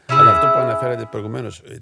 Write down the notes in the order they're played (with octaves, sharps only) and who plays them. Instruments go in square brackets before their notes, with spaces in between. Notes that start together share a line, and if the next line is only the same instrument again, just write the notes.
[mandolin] C#4 E4 G#4 E5